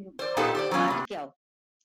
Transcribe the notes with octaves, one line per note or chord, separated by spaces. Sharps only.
C5 D5
A#2 B3 D#4 G4 A4 A5
G4 C5 D5
F#3 B3 C#4 F4
C3 G3